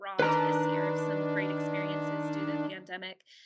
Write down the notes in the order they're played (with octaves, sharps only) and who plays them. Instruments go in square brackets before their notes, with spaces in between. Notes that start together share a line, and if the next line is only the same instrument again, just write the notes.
[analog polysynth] D#3 D4 [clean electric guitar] B4 A#5